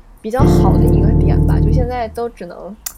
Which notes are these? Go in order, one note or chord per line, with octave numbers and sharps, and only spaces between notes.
D#1 D#2 D3 F3